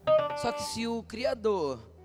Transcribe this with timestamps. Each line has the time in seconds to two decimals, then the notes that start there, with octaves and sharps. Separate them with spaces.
0.07 D#4
0.19 D4
0.30 D4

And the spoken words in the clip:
Só que se o Criador